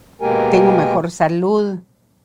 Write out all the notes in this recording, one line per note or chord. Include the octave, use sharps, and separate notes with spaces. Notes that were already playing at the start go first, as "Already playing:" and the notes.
B2 G#3 A#3 G4 A#4 G#5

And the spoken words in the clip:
tengo mejor salud,